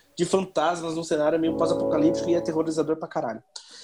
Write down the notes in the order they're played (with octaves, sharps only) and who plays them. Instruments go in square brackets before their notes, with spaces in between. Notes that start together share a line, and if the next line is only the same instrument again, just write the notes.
[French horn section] D2 A2 C#4 B4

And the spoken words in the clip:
de fantasmas no cenário meio pós-apocalíptico e é aterrorizador pra caralho.